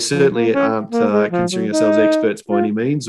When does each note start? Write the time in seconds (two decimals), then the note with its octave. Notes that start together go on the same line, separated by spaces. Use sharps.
0.13 F3
0.33 A#3
0.53 C#4
0.92 A#3
1.12 G#3
1.31 F3
1.51 F#3
1.71 D#4
2.50 F4